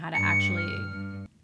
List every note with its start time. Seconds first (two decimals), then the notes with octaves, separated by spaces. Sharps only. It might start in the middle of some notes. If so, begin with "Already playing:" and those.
0.14 G2 C#7
0.56 F6
0.90 G2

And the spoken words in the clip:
how to actually